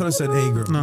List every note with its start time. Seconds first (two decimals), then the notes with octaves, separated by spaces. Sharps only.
0.06 E4
0.12 C#5
0.18 A4
0.24 G#4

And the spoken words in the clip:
I said a girl. No.